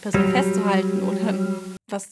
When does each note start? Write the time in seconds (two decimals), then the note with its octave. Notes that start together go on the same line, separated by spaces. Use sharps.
0.14 F#3 G3